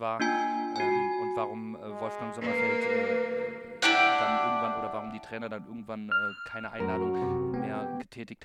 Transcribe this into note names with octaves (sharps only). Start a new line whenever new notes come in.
A#3 D4 F4 G#5
F#4 G#5
G#3
A#3 A#4 B4
D4 E4 G4 F#5
F6
F#2 F#4 A#4
C3
B3 G4 G5